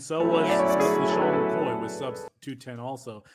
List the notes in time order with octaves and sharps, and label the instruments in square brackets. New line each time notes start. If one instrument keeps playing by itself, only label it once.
[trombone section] B2 F#3 A3 C#4 E4 [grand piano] A4
[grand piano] D5
C#5
D5
G#4
A4
B4
A4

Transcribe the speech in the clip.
So was yes. LeSean McCoy was sub 210 also.